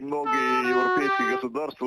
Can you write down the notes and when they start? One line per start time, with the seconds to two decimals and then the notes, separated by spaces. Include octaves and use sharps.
0.23 A4
0.62 F#4
1.00 G4